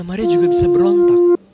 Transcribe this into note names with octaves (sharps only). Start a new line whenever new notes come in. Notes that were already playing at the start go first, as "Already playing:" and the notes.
F4